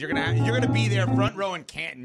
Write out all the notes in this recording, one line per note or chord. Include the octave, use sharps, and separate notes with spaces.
C#4
A#2
C#4
C4
A#2 C#4
A#2 C4